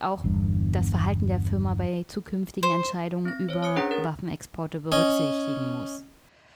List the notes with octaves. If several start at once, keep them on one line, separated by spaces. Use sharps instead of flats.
G1 E2 G2
C5
C4 A#6
C5 C#5
C#5 D#6 C#7
C#4 D4 G#4 B4 F#5 A#5
A#4 A6
C#4 D#5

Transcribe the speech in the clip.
auch das Verhalten der Firma bei zukünftigen Entscheidungen über Waffenexporte berücksichtigen muss.